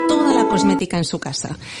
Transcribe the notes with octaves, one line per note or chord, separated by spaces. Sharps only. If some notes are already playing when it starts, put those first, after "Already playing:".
Already playing: E4 B4
C#4
A4
C#4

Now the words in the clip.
toda la cosmética en su casa.